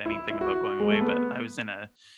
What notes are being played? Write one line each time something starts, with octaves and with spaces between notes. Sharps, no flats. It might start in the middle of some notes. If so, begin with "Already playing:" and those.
E4
E4
F#4
G#3
A3
B3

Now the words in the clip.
anything about going away, but I was in a